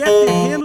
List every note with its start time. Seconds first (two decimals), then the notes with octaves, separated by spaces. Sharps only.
0.06 G#3
0.27 F3